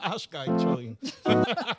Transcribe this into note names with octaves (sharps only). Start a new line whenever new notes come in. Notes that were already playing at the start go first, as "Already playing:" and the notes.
F3 A3 C4
A2 F#3 B3 D#4 F#4